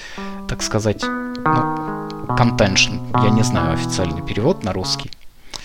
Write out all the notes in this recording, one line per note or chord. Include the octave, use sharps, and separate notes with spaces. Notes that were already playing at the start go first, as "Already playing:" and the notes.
G3
E4
B3
D#3
G#3
B2
C4
B2
E3
C#3
A3
C#3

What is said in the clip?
так сказать, ну, contention. Я не знаю официальный перевод на русский.